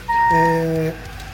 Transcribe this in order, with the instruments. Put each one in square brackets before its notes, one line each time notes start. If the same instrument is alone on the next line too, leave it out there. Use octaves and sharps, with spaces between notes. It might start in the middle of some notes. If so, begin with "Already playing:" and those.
[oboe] A#5